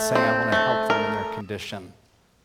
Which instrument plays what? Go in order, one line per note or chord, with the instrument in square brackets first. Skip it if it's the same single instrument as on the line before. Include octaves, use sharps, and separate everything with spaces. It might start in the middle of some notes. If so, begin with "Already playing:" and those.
Already playing: [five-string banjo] A3
C4
A3
A#4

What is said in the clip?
saying, I want to help them in their condition